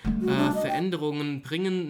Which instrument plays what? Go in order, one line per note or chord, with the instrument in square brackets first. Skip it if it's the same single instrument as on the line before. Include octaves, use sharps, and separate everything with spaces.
[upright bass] G3 A3
[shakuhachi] F#4
D4
D#5
G5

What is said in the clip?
äh, Veränderungen bringen.